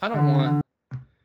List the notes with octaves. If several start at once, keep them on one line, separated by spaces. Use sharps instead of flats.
D3
D3